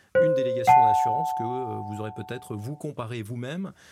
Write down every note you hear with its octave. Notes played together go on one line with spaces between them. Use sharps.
C5
F#5 A5